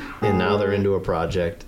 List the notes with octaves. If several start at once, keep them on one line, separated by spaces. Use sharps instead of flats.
A2 G#4
G#3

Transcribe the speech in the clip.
and now they're into a project.